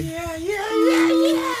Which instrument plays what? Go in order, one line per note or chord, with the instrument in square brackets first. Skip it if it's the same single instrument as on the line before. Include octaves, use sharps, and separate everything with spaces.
[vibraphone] E4 D#6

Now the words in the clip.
É,